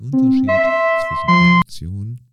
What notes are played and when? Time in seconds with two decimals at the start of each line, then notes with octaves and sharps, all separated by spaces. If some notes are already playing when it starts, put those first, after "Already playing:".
0.13 C4
0.49 E5 C6
1.28 F3 C6